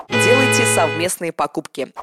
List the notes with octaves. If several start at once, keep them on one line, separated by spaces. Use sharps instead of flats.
A2 G#4 B4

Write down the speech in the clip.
Делайте совместные покупки.